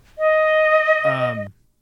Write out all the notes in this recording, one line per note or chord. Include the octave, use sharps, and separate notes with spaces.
D#5